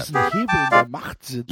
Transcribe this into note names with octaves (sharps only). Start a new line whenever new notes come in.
B3 G4 G#4
E5
G5 A5 D6
G#3 F4 D5 F5